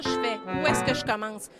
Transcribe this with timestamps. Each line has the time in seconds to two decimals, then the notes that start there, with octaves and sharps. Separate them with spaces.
0.05 C4 F4 A4
0.46 F#3
0.68 B2 A3 B3
0.90 D4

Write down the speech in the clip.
je fais, où est-ce que je commence?